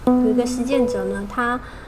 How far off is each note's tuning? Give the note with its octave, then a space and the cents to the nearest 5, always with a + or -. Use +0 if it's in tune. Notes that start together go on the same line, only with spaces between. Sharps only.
B3 +20
B4 -5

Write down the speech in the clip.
有一个实践者呢，他